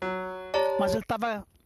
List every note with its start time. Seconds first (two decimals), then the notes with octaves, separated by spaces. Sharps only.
0.02 F#3
0.54 G4 C#5 D5 A5 A#5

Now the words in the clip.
Mas ele estava